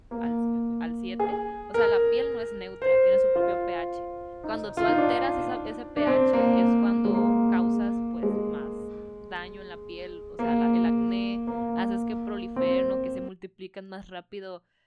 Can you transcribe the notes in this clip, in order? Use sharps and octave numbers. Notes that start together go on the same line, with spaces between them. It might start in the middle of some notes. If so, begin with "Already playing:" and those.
A#3
G#4
A#4
C5
F4
D#4
F4
D#4
D4
D4
C4
A#3
G#3
A#3
G#3
A#3
A#3
C4